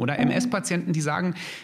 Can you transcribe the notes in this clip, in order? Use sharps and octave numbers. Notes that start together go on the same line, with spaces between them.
B3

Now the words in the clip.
Oder MS-Patienten, die sagen,